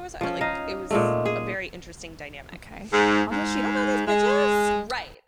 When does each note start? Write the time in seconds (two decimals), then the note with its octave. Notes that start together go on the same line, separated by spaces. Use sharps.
0.21 F3 C#4
0.41 D#4 D#5 F5
0.91 A#2 G#3 A3
1.25 G#4
2.93 G#2
3.31 G#2
4.07 G#3